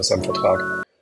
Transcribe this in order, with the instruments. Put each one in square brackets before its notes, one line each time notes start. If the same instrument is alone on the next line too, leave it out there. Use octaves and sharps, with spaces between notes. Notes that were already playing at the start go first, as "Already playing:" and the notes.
[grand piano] F#2 C#3 F#3 A3 E4
[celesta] C#6
E6
F#6
F#6